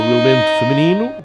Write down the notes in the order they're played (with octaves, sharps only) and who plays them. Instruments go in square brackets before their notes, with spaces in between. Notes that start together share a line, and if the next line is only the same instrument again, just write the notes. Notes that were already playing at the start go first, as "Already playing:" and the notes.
Already playing: [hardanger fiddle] D#4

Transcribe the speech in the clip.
o elemento feminino